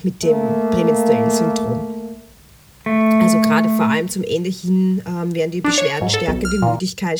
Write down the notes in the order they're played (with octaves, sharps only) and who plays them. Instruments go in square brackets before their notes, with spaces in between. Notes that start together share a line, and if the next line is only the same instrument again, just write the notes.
[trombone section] A3 A#3
[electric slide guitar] A3
[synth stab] D4
C#5
G#2
A4
B1
F6
A#2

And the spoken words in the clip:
mit dem prämenstruellen Syndrom. Also gerade vor allem zum Ende hin ähm, werden die Beschwerden stärker wie Müdigkeit,